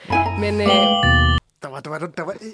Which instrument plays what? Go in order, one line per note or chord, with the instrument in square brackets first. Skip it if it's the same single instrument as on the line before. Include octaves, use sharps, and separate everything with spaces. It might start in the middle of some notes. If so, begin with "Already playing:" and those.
[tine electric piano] F#2 [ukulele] E4 G#5 B5
[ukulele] A#5
[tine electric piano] G#3 A3 B4 [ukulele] F5 G5 [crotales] D6 F#7 G7
[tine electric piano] D#2 B2 D#3 [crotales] A6